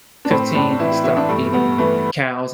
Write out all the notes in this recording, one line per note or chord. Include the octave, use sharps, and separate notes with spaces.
D4
A2 C4
A2 D4
E3 E4
E4
E3 E4
D4
G2 A3
G2 B3
E3 A3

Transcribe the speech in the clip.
15, I stopped eating cows.